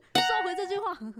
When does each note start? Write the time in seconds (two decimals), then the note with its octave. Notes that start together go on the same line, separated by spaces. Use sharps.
0.15 F#5 A#5